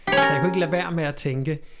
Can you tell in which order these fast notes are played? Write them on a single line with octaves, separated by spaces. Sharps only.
G4 C#5 C#4 A#4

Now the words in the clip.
så jeg kunne ikke lade være med at tænke,